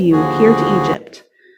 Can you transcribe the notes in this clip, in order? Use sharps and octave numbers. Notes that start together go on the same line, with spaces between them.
D#2 D3 F3 F#4 G#4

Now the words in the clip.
you here to Egypt